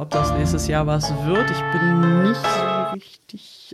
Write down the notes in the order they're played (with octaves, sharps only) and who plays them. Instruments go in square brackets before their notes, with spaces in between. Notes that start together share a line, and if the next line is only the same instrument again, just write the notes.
[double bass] A1 [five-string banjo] D4 F4 D5
[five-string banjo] A3 C#4
[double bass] C#3 [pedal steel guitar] A4
[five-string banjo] C5
[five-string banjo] A3 G#4 C5 [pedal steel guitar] E5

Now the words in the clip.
Ob das nächstes Jahr was wird, ich bin nicht so richtig.